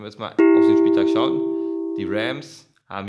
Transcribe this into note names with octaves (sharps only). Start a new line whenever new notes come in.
E4 G4